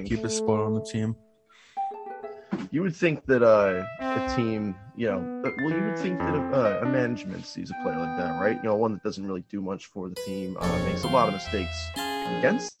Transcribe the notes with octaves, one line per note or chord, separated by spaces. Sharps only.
A3
G5
G#4 A5
G4 B4
G#4 E5
E5
C4
B3
C7
A6
E3
C#4
F2
C4
D#5
D4
B3 G5
B4
D#1 A#1 F2 B2 A4 C#5 C#6
D#3 F#3 F5 G5 C6
E2 E5
C#4 G#4 F5 A5 C6
A#1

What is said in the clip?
to keep his spot on the team. you would think that uh, a team, you know, uh, well, you would think that a, uh, a management sees a player like that, right? You know, one that doesn't really do much for the team, uh, makes a lot of mistakes against